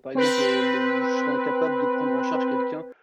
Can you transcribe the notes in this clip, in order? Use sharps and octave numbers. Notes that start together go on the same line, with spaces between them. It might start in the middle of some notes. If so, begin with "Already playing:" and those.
C4 B4